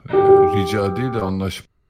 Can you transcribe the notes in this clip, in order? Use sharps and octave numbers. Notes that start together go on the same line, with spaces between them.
G4
G4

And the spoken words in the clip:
E, rica değil de anlaşma